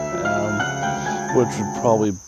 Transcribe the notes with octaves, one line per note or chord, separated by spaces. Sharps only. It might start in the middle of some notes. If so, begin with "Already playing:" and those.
Already playing: D2 E5 E6
F3
F5 F6
F3
C#3 F#5 F#6
D2 G5 G6
D2 G#5 G#6
C#3 A5 A6
D2
C#3